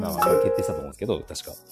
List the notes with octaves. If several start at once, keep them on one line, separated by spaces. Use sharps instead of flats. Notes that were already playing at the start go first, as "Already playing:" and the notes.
A#4 C5 G#5 E6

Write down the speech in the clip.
まあまあ、決定したと思うんですけど、確か。